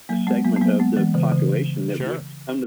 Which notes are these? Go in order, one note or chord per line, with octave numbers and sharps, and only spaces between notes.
F#3 A#3
G#3 B3
F#3 A#3
B3
F#3 A#3
G#3 B3
E3 G#3
C#3 E3
C#3 E3